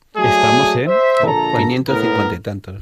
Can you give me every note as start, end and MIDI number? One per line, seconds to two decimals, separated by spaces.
0.16 0.75 54
0.16 0.75 56
0.16 0.75 57
0.16 0.75 62
0.16 0.75 68
0.87 1.23 72
0.87 1.23 76
1.26 1.69 34
1.26 1.69 50
1.26 1.69 69
1.26 1.69 82
1.87 2.30 45
1.87 2.30 59
1.87 2.30 70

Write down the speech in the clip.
estamos en... 550 y tantos.